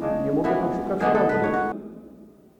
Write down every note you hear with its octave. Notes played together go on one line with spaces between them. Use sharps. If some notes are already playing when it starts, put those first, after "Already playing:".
Already playing: C#3 G#3 D4
E3 B3 E4
D3 G#3 B3 D4 G#4
A4
B4
C#5
F#4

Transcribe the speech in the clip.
nie mogę tam szukać prawdy.